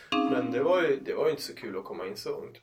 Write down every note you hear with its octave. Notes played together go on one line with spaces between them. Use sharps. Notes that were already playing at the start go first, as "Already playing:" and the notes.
C4 C#4 D#4 G#4 F5 D6